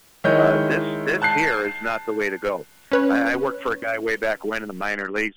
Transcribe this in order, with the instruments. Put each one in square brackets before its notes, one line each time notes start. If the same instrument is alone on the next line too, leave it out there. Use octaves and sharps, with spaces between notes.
[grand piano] D#3 G#3 E4 C#5 D#5 G6
A5 F#6 G6 C7
[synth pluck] C#4 B4 C#5